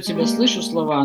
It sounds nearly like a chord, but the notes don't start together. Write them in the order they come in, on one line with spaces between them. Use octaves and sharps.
G#3 D5 G4 A#3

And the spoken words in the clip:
тебя слышу, слова,